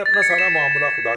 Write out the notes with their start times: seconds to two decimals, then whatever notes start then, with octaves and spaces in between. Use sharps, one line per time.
0.06 A6
0.14 G#6
0.22 C#7
0.30 B6
0.39 E7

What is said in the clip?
اپنا سارا معاملہ خدا